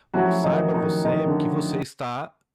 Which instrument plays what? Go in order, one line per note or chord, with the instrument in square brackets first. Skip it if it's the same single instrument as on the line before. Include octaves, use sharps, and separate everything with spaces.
[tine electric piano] F3 A3 C#4 E4 G4 [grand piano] F#3 F#4
[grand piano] D#3 D#4
D#3 D#4
D#3 D#4
D3 D4